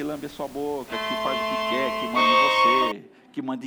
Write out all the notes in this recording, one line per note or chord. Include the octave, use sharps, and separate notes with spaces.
A3 C6
D#4 C5 C#6